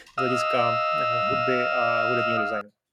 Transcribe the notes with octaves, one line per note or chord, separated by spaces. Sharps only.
D#5 F5 E6